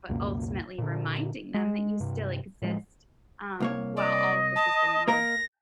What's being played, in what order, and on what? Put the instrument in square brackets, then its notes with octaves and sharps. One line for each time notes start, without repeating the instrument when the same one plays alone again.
[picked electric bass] C#2 F#2 B2 A#3
A#2 D3
G#3
G2 C3
A2 F3 G#3
[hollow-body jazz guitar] C2 A#3 C#5
[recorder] D5 [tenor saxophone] D#5
[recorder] A5
[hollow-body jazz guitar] A#3 A#4 [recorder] A#6